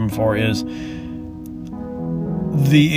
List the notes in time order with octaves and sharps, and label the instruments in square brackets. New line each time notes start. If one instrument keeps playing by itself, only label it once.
[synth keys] B3 D#4
G#3 B3
E3 G#3
G#3
D#3 F#3
C#3 E3